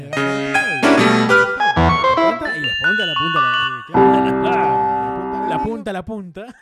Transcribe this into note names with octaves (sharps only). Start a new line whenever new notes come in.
C#3 D#5
G5 G#6 D#7
A#3 C#4 D4 E4 F#4 G4
B2 G3 A3
G4 B4 F6
G#5
E2
C#6
C5
E4
A6
F7
F#6
F#7
C#6
D6
F#7
C2 G3